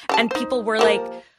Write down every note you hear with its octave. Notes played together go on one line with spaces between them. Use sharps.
C#3 G4 A5
D#4 C5
F3 A#3 G4